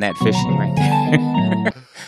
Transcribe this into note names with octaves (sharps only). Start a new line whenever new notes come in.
C#6
B2 F#3 B3 C#6
A#5
C#3 F3 A3
D3 G3 B3 G#5
A5
D#3 G#3 B3
A2 F#3 A3 A#5